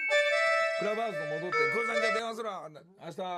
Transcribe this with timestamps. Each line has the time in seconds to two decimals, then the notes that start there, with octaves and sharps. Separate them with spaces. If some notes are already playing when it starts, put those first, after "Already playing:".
Already playing: G6 C#7 E7
0.10 D5
0.24 D5
0.31 E5
1.12 D5
1.52 A#4 E6 A6 C#7
1.94 D5
2.01 E5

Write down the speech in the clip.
クラブハウスの戻って、小井さんじゃあ電話するわ明日、